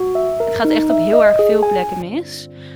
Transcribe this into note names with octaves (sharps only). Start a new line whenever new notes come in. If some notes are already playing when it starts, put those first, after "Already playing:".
Already playing: F#4
E5
A#4
D#4
E5
D#5
G#4
G#5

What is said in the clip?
Het gaat echt op heel erg veel plekken mis.